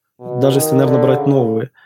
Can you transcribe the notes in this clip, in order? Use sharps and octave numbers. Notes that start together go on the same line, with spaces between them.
B2
D#3
D3
C#3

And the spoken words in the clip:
Даже если, наверное, брать новые.